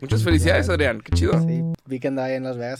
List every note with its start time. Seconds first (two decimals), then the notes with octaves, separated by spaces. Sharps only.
0.11 A2
0.31 F2
1.12 F2
1.33 E3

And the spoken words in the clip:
Muchas felicidades. Adrián. Qué chido. Sí, vi que andaba ahí en Las Vegas.